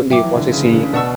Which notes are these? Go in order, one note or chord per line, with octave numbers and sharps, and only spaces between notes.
F#3 E5 G5 D6
E3
D3
C#3
E3
D3
C#3
B2 D5 F#5 A5 C#6 E6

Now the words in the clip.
di posisi